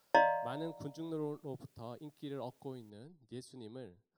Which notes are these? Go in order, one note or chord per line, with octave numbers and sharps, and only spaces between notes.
D5 D#5 F5 A#5 C6